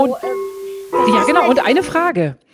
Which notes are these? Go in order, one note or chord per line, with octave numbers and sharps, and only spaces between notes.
G4
F4 G#4 A#4 B4 B5 C6
F#4 G#4 B4 A#5 D#6
C#4